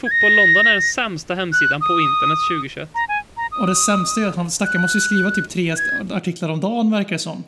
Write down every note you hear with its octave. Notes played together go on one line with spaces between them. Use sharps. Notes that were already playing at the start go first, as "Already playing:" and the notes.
G#6
A#6
F#6
D#6
A#5
G#5
A#5
D#6
F#6
F#6
G#6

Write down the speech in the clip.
Fotboll London är den sämsta hemsidan på internet 2021. Och det sämsta är att han stackaren måste ju skriva typ tre artiklar om dagen verkar det som.